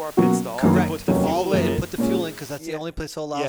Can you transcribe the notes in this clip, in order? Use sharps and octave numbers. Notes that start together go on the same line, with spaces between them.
B2 F#3 A#3 C#4 F#4
F#2 D#3 F#3 A#3
F1 D#2 D#3 F#3 C#4
F#2 F3 A#3
A#2 G#3 C#4 G#4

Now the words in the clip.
our pit stall Correct. to put the fuel All the way in and it. put the fuel in because that's the only place they'll allow yeah.